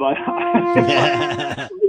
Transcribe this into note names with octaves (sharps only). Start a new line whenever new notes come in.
F4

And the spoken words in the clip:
I,